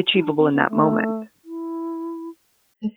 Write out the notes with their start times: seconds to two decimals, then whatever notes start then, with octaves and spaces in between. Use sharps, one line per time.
0.15 E4
0.23 D4
0.39 C4
0.53 B3
0.69 A3
1.45 E4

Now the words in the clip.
achievable in that moment. I